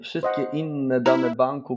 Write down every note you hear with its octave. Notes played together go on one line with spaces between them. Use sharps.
C5 D#5 F#5
E4 A#5 F6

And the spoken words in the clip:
wszystkie inne dane banku,